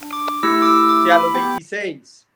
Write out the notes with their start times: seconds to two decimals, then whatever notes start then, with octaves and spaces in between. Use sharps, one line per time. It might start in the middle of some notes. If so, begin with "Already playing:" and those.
Already playing: D4
0.13 D6
0.43 A3 E4 G4 E6
0.62 D6
0.66 E6
0.89 D6
1.12 B5
1.34 B3 G4 G5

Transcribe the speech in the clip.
Sí, a los 26.